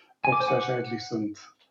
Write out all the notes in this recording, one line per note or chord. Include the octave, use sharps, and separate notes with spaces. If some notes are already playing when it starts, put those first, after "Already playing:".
G#5
D6
C5
F#5